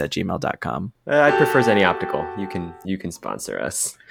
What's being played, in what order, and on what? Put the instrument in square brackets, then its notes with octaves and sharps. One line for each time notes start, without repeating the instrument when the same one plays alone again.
[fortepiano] F#4 G4 A4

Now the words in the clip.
at gmail.com. uh, I'd prefer Zenni Optical. You can you can sponsor us.